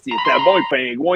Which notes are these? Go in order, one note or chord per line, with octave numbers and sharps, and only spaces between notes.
A#5
B5
C6
B5
A#5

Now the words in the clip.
Il était bon, les Pingouins.